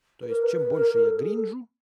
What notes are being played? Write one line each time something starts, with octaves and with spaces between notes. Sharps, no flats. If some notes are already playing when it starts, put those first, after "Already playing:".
B4
A#4
B4
B4
A#4
A#4
A4
G#4
A4